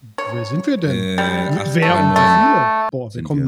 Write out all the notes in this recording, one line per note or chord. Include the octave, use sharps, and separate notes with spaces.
C#5
G3
A3
A3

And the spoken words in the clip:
wer sind wir denn? Äh, acht wer oder und neun. wie viele? Boah, wer kommt wir.